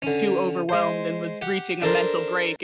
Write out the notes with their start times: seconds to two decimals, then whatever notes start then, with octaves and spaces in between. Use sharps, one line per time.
0.02 D3 C#4
0.69 G#3 C5
1.42 G4 F#5
1.82 D4 A4 A#4 C5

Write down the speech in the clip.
too overwhelmed and was reaching a mental break.